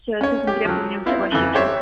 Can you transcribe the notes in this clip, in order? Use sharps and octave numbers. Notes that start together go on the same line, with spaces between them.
C#4 C#5
G4
F3 F#3
B3 C4 E4 F5
F2 E3
G4 C5 C#5 E5